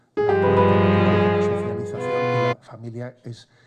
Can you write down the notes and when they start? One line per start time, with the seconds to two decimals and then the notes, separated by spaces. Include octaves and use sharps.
0.17 G#4
0.29 G2 F3 G#3 G4
0.43 B4
0.57 B4
1.13 G#4
1.97 B2 B3 F4